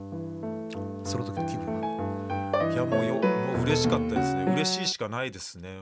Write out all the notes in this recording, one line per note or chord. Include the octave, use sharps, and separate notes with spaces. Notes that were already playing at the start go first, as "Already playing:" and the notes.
Already playing: G2
E3
A3
G2
G2
E3 G5
A3
G#5
G2
G2 G5
D5
E3 D#5
A3 C#5
F#3 B4
E1
A4
D#2
C#3 F#4
F#3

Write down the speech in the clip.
その時の気分は？いやもうよもう嬉しかったですね。嬉しいしかないですね。